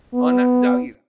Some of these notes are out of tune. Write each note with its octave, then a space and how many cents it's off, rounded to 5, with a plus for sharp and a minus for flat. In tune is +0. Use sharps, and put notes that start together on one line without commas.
B3 +10